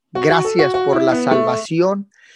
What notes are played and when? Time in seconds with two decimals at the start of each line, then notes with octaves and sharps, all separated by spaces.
0.15 F#4
0.30 F#4
0.45 A4
0.59 F#4
0.74 F#4
0.93 E4
1.12 B3
1.31 A3